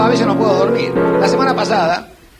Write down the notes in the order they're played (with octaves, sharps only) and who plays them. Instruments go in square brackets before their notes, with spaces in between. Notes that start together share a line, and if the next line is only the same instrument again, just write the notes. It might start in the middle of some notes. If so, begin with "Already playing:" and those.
Already playing: [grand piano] C3 F3 A#3
[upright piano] C#4
C#4
F#4
G#4
A#4
B4
[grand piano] F3 G#3 C#4 [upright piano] A#4
[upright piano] A4
B4
A4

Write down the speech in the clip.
a veces no puedo dormir. La semana pasada,